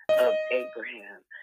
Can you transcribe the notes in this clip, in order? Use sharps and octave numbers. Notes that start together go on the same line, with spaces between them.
D#5